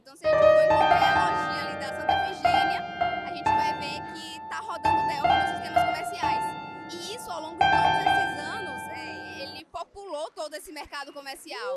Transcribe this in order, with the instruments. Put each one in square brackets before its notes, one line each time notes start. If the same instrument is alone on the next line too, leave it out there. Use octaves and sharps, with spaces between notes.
[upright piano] D#5
D5
D#5
A5
G5
F5
G5
A5
G5
F5
G5
F5
A5
A5
F5
G5
F5
A5
G5
A5
G5
G5